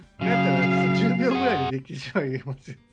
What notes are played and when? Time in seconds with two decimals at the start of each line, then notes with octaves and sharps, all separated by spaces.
0.21 C#3 F#3 F5
1.31 G#4 F#5